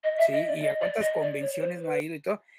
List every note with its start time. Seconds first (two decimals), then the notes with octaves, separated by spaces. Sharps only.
0.04 D#5
0.18 E5
0.33 D#5
0.48 D5
0.62 D#5
0.81 D5
1.01 D#5
1.22 D5
1.41 C#5
1.60 C5
1.80 B4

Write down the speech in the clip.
sí, y a cuántas convenciones no ha ido y todo?